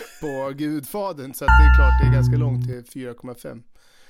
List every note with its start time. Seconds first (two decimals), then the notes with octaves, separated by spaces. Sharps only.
1.48 B1 A5 F6
2.03 B2